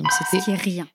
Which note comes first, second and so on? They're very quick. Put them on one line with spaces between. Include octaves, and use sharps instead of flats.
B5 G6 F#5 A#5